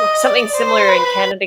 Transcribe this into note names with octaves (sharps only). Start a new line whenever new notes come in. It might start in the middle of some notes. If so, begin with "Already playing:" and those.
Already playing: D#5
D5
C5
B4